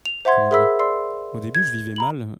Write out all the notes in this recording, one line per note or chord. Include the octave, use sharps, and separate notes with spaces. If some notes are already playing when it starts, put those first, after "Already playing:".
F7
C5 E5 F#5 C6 G#6
G#4 A#4 E5 B5 E6 B6
D5 C6 E6 C7
G#6
A#5 B5 F#7